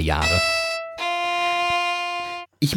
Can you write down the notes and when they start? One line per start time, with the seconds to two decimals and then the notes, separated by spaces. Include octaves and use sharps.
0.21 E5
0.98 F4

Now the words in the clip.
Jahre. Ich